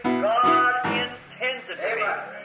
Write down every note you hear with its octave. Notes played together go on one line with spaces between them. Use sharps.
B2 B3 E4
B2 B3 E4
G#1 G#2 E3